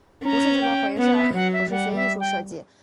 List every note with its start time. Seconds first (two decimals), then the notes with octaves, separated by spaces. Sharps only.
0.25 C#4 A#5
0.61 G5
0.98 B3 F#5
1.16 E5
1.34 F#3 F#5
1.52 E5
1.71 G3 F#5
1.95 E5
2.20 G5